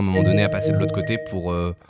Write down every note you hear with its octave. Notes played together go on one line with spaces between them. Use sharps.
G#2 D#3 D#5
G#2 D#3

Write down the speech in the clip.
moment donné à passer de l'autre côté pour,